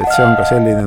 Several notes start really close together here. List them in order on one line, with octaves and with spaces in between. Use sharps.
A5 F#5 D#5 F6 F5